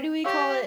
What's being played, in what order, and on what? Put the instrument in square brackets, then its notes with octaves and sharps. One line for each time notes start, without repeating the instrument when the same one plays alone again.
[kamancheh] G4 [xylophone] C#5 F5 C#6 E6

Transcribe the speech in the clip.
do we call it